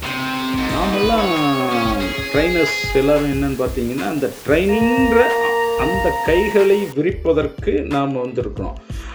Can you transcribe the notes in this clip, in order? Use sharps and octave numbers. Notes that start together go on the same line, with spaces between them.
C3
G#2
B4
C#5
C#4
G#4
A#3 A#5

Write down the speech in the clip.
நாமெல்லாம் ட்ரைனர்ஸ் எல்லாரும் என்னன்னு பார்த்தீங்கன்னா அந்த ட்ரைனிங்கிற அந்த கைகளை விரிப்பதற்கு நாம் வந்திருக்கிறோம்.